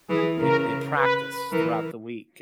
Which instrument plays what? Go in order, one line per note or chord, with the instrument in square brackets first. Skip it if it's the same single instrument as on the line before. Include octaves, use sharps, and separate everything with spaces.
[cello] E3 [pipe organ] G#4
[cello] C#3 [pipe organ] A#4
[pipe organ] B4
[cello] E3 [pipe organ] A#4